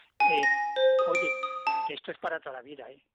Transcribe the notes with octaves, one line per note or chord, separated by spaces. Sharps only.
G#5
A#6
C5
D#6
D7
D#6
A5